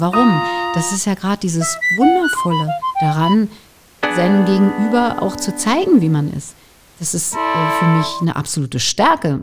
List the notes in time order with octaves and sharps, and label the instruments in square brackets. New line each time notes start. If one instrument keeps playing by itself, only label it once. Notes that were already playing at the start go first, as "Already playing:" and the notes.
[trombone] F4 [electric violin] A#5 [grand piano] D#6
[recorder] E5
B6
F#5
F#6
C6
B5
F5
C6
G5
B5
[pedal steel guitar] B3 D4 G#4 D5 F#5
[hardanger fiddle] E4 D5 [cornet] A4 [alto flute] C6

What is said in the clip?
Warum? Das ist ja gerade dieses Wundervolle daran, seinem Gegenüber auch zu zeigen, wie man ist. Das ist äh, für mich eine absolute Stärke.